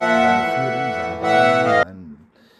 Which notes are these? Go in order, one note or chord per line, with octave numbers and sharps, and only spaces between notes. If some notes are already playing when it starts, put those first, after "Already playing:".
Already playing: A#2 F3 E5 F#5
A2 E3
E5 F#5
D#5 F5